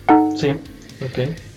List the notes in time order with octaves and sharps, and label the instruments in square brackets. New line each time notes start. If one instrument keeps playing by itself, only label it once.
[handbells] D#4 A4 F#5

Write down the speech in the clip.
Sí, ok.